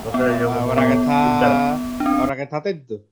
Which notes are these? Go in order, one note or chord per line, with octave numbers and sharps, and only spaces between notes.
B3
B3
B3
D4
C4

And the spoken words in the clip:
No sé yo cómo ahora que está, ahora que está atento.